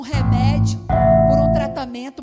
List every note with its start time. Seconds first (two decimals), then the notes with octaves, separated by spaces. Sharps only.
0.13 A1 G#2
0.89 A1 C3 E5 F#5